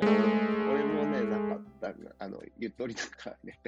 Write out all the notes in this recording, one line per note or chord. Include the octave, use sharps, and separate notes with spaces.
G#3 A3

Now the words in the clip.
いや俺俺もね、なかった。あの、ゆとりだからね。